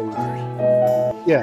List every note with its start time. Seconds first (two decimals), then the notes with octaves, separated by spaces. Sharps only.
0.16 B2 G#5
0.59 G#3 B3 D#5
0.82 F#5